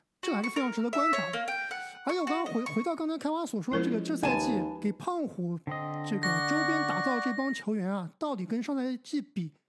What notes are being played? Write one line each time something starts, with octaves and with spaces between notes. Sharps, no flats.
F#4
C#6
A#4
E5
C#5
A#3
G5
F#5
C#6
F#4
D#5
C#6
F3 G#3 C#4 E4 A#4 C5
D#2 D#4 B4 G#5 A5
D3 C4 D#5
D5 F#5 C#6 A#6